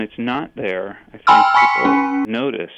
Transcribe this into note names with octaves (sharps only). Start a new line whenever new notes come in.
G5 G#5 B5 C6 E6 F6
G#5 B5 C#6 B6 C#7
C#4